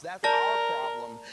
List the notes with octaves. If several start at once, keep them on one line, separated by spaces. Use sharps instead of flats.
A#4 D5 A5 A#6